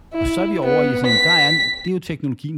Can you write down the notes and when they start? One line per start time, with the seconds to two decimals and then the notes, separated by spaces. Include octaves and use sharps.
0.14 E4
0.63 B3
1.06 B6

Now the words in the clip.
Og så er vi over i at sige, at der er, det er jo teknologien,